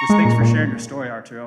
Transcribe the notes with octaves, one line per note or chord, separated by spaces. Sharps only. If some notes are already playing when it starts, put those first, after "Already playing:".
Already playing: A#5 C#6
G#3
A#2
A#2